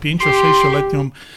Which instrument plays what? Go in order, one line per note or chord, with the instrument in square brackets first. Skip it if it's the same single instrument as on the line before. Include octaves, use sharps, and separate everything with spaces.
[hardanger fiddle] G4 [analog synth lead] C6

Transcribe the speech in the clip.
5-6-letnią